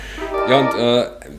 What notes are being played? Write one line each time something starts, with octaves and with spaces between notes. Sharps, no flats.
D#4 E4 G4
A#4 D5 D#5 A5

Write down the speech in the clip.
Ja, und äh,